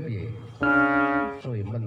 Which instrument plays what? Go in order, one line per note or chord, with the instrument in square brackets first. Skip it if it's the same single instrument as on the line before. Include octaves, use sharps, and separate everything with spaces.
[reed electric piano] C2 D4 F6 [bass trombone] C#3